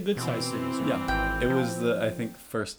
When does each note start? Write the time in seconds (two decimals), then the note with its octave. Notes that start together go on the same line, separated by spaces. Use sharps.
0.17 B2 E3 C4
1.08 G#1 G5
1.50 F3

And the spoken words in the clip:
good sized city certainly. Yeah. it was the I think first